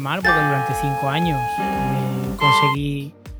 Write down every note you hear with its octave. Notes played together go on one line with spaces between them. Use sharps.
A4 F5 G5 G#5 D6 G6 A6
F#2 G3 C4
G3 A4 C6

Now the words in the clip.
mal porque durante cinco años conseguí